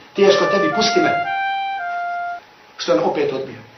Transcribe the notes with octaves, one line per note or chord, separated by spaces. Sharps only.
D5
F5
G5
F5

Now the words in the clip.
teško tebi, pusti me. Što je on opet odbio.